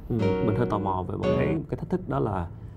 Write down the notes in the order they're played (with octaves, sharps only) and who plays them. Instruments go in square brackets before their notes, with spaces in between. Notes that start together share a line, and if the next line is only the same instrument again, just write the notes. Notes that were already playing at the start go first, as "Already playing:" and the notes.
[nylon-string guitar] F#3 C#4 D#4 A#4
D#2 B2 F#3 G#3 D4 C#5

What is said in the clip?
Ừ. Mình hơi tò mò về một cái cái thách thức đó là